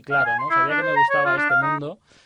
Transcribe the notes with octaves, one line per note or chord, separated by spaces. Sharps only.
F5
G#5
C6
E4
D4
C5
A#5
C#5
F4
D4
F5
D#4